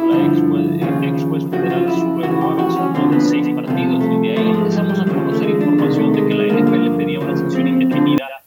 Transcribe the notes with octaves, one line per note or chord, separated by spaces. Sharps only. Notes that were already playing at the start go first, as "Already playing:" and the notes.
Already playing: E4
G2 D3 F3
D#2 C#3 F3 F4
F#2 C#3 F3 F#4
F4
E4
F2 C#3 E3 F#4
G4
F#4
C#4
F2 D3 F3 C4
B3
C2 C3 F3
A3
G#2 F3 A3
G#3
G3
G3
D#2 C#3 F3 G#3
A3
G#3
D4
C2 C3 D#3 G#3
A3
G#3
G#3
G2 D3 F3 A#3
A#3
D2 C#3 F3
C4
D3 F3 C4